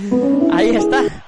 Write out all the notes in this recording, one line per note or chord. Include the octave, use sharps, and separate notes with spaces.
B3
C#4
D4
E4
G#4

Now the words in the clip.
Ahí está.